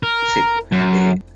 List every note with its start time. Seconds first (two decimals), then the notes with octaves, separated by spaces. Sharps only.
0.03 A#4
0.72 F#2